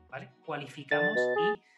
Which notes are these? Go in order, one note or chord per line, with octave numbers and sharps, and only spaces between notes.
D3 A6
B2
G#4